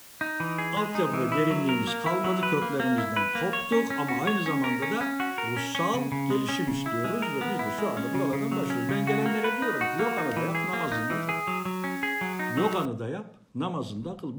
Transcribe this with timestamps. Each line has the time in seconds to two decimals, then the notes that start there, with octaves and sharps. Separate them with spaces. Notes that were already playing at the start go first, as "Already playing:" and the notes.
0.21 D#4
0.40 E3
0.58 G#4
0.77 G#3
0.95 D#4
1.13 E3
1.32 E4
1.50 F#3
1.69 A#4
1.87 A#3
2.06 E4
2.24 F#3
2.43 B4
2.62 A#3
2.80 A#3
2.98 E4
3.16 B4
3.35 A#3
3.53 C#5
3.72 C#4
3.90 C#4
4.08 F#4
4.27 C#5
4.46 C#4
4.64 A#4
4.82 C#4
5.01 C#4
5.20 F#4
5.38 A#4
5.56 C#4
5.75 C#4
5.94 C#3
6.12 C#3
6.30 G#3
6.49 C#4
6.67 C#3
6.86 E4
7.04 G#3
7.22 A#4
7.41 B3
7.59 E4
7.78 G#3
7.97 C#4
8.15 C#3
8.33 C#3
8.52 F#3
8.70 C#4
8.89 C#3
9.07 F#4
9.26 A#3
9.44 B4
9.62 D#4
9.81 F#4
9.99 A#3
10.18 D#4
10.36 E3
10.55 G#4
10.73 A#3
10.92 D#4
11.10 E3
11.29 G#4
11.47 F#3
11.65 F#3
11.84 C#4
12.03 G#4
12.21 F#3
12.39 D#4
12.57 F#3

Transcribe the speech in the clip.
Altyapı ve derinliğimiz kalmadı, köklerimizden koptuk ama aynı zamanda da ruhsal gelişim istiyoruz ve biz de şu anda buralardan başlıyoruz. Ben gelenlere diyorum ki yok anı da yap, namazında kıl. Yoganı da yap, namazında kıl.